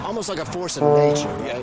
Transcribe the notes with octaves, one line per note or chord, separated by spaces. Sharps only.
D3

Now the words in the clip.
almost like a force of nature, right?